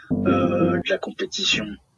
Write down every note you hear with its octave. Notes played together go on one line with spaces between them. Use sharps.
G1
G2 F3 C4 F4
G1
F3 C4 F4